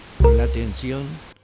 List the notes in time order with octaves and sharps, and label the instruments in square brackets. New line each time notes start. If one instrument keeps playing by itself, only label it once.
[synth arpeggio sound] C2 A#4